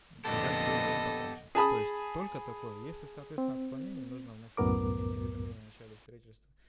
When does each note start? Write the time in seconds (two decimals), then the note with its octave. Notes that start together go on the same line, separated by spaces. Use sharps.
0.25 F2 A#2 D3 B3 G4 A4 D#5
1.55 G#4 A5 B5 D#6
3.38 C4
4.57 C2 F#2 A2 B3 A#4 D6